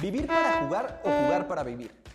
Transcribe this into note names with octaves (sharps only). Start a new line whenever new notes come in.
E4
D4